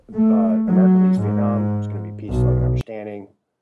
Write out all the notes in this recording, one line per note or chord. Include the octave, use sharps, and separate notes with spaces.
A3
F#3
G#2
B1